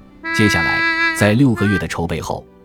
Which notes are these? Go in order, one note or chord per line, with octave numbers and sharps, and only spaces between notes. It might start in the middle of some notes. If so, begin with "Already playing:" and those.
E4
F4
G4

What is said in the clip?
接下来，在六个月的筹备后，